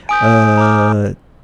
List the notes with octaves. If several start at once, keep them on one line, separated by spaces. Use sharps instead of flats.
G#5 D#6 G6 D7
A#5 D6 F6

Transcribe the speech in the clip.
呃，